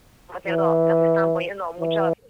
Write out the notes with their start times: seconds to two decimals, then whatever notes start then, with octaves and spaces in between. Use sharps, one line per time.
0.47 E3
1.80 E3